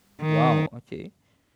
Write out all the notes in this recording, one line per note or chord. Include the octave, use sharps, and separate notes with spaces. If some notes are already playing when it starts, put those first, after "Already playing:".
D#3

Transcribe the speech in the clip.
Wow, OK.